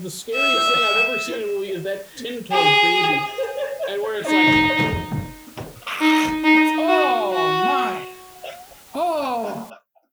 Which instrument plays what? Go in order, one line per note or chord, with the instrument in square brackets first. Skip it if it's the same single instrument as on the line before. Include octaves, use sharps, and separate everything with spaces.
[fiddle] E5
G#4
D#4
D#4
D#4
F#4
F#4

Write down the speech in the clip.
The scariest thing I've ever seen in a movie is that tin toy baby. And where it's like, oh my, oh,